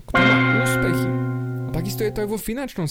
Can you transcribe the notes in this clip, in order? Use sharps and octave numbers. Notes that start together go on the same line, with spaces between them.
B2 C4 C5 F5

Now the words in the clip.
kto má úspechy. A takisto je to aj vo finančnom